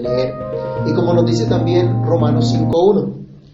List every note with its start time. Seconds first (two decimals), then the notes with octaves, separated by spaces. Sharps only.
0.05 C3 G#3 D#5
0.40 C3 G#3 C5
0.53 A#4
0.65 A#4
0.76 A#2 A#3 A#4
1.12 A#2 A#3
1.30 D#4
1.48 A#2 G#3 C4
1.83 A#2 G#3
2.19 A#2 G#3 A#3
2.30 C4
2.42 C4
2.55 G#3 D#4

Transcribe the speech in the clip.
leer. Y como nos dice también Romanos 5.1,